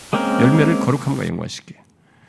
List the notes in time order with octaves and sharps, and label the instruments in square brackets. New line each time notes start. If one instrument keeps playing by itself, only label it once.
[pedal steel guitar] G#3 A#3 C4 C#4 A#4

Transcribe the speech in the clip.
열매를 거룩함과 연관시켜요.